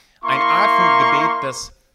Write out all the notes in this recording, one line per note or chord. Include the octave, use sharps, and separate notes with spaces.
A#3 E4 A#5 C6 C#6